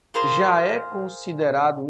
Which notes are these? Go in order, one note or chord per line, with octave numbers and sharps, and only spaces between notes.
F4 G#4 A#4 C5